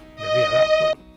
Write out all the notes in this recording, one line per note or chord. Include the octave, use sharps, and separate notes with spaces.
D#5